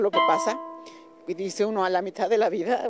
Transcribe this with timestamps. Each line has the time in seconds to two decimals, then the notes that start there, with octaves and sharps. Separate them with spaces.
0.13 E4 B5 C6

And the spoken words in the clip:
lo que pasa. Y dice uno a la mitad de la vida,